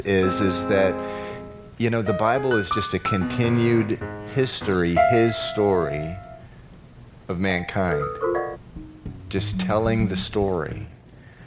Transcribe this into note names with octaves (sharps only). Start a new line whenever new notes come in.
F2 G#3 C4 E6
D#5
G#4
F#6
D6
E6
B2
G1
G#2
G1
E5 F5
F5 G5
A4 B4 D#5
B4 D#6 E6
F4 F#4 A4 A#4 C5 C#6
D5 D#5 F5 F#5 B5 C#6
D#4
F#2
G#2
F#3
F#2
G3
F#3
D1
C4
G#2